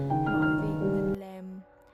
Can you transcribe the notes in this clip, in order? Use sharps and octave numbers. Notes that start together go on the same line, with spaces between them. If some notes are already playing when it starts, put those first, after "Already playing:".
Already playing: C#3
D#3 G5
F6
D#3
F6
D#3
G3